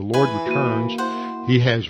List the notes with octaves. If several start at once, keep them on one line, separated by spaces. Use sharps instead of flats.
E3 B4 G#5
A#3 F#4 D#7
E4 C5 F#5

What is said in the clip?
Lord returns, he has